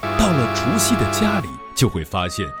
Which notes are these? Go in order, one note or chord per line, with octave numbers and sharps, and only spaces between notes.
G2 E4 F4 G#4 E5 D6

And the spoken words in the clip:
到了除夕的家里，就会发现